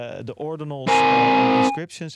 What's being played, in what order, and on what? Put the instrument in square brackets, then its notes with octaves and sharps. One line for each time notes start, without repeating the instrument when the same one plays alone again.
[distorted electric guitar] C4 A#4 [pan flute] G#5